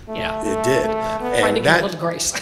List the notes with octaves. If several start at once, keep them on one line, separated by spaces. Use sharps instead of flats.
A3
A3
A3
B3